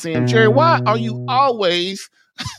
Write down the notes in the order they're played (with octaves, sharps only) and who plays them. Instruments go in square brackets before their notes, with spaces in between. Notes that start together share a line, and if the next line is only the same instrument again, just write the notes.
[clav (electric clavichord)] B2